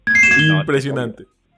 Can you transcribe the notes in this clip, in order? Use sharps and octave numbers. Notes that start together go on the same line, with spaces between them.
G#6
C7
E7
G#6
G7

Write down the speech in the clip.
Sí, no, Impresionante.